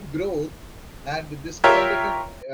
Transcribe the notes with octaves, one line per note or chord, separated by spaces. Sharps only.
F4 G4 A#4 C#5 E5 G5